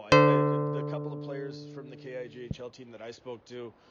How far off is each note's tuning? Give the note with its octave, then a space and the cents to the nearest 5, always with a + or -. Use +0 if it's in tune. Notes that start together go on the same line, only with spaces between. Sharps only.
D3 +0 C5 -25